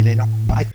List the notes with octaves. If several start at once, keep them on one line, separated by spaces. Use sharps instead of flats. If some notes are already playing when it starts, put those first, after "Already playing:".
Already playing: A2
A2